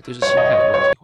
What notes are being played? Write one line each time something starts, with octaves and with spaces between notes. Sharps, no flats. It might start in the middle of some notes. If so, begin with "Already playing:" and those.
C#5
D#5
C#5
C#5